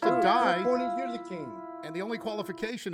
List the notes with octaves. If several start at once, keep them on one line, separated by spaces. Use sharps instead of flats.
E4 F4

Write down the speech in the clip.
to die. Appointed you the king? And the only qualification